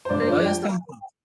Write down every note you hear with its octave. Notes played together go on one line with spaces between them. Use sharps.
C5
G2 D5
C5
F3 D5
G5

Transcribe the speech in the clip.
Czyli To jest ten plus,